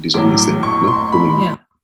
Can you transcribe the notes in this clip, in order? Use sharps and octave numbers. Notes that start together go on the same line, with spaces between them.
A#1 A2 F#3 D6
C#6
C6
B5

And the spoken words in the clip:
die Sonne ist sehr ne, dominant. Ja,